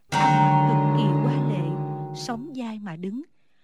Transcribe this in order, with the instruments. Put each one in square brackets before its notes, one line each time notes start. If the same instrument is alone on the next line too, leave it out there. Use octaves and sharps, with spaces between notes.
[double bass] D3 G#3 [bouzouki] D#3 F#3 A#5